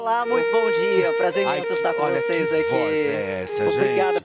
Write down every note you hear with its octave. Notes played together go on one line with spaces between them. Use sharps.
A#4
C5
A#4
G#4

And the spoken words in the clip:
Olá, muito bom dia. Prazer Ai, imenso que- estar com olha, vocês que aqui. voz é essa, Obrigada gente?